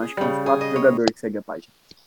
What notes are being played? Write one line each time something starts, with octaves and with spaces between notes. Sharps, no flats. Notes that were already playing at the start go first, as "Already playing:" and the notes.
Already playing: C#4 G#4
C#3 G3
G#4
D#5
C#5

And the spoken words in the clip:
Acho que é uns quatro jogadores que seguem a página.